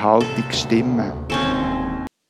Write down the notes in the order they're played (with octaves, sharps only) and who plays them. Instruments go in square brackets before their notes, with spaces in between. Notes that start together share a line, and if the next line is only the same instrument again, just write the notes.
[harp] C2 A2 A#3 [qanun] A4
[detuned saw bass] D2
[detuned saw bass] E1 [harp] D#2 C#7 D#7 [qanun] C4 C#4 A4